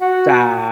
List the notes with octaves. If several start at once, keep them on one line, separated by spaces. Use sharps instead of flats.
F#4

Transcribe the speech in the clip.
จะ